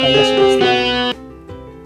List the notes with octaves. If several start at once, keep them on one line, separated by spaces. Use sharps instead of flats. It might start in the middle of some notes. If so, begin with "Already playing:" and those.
Already playing: C4
G#4
G4
B3 F#4